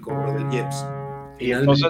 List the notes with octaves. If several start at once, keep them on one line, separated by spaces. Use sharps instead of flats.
C#3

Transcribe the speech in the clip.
cobro del IEPS. Y entonces